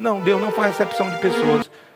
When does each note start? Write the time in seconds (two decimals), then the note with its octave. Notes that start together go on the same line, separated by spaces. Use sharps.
0.13 A4 B4
0.45 G4 A#4
0.76 F5
1.17 A#3 B3 G#4 A#4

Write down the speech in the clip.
Não, Deus não faz acepção de pessoas.